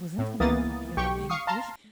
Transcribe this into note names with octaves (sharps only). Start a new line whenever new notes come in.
A2
C#2 E3 A#3 B3 D#6 A6
B1 G4 G5 C#6
F5 C#6 D#6 C7
F5 A5 A#5 C6